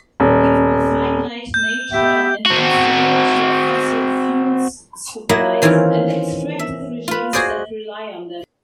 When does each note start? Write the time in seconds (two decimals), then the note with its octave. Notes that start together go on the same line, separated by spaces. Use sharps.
0.20 D#1
1.54 G6
1.92 B3 G4 E5
2.46 C4 F#4
5.29 F#3 A#3 E4 D#5 E5 F#5
5.62 D#3 E3 C4 C#4 F4
6.59 E5
7.08 F4 B4
7.33 F#4 G#4 C5 D5 D#5